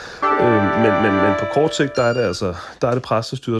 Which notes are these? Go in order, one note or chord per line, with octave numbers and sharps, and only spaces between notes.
D4 E4 G4 A4 D5
F6 D7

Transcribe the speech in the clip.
Øh, men, men, men på kort sigt, der er det altså der er det præstestyret,